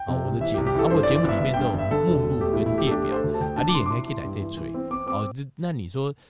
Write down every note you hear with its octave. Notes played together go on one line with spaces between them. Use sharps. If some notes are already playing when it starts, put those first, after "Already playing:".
Already playing: G5
C3
C2
E3 E5
G4
C2
G4
E3 A4
A4
G2 C5
D5
E3
D5
G1 E5
G1 E5
G2 G5
G1 E5
D3 A4
E1
E1
A3 G4
E1 E4
E4
A3 G4
A4
D4 G4
A3 C5
A4
D2
A5
D2 G5
D4 A5
D6
C3 C6
D6
E4 C6
E4
G2
E3
E3
C4
C4 D6
C4 D6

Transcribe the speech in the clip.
好，我的节目啊，我节目里面都有目录跟列表啊，你也可以来这吹哦。这那你说